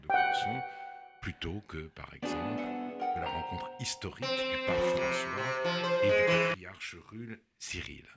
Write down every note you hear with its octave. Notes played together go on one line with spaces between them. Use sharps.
F#5 G5
B3 D4 F#4 G#4 C5 D5
A4 E5 F#5
A#4 F#5 G5
C5 A#5
C4
F2
C3
C3
F3
C5
G#3
E3